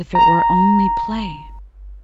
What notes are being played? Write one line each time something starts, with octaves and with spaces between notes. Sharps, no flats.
A#5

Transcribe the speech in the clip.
if it were only play.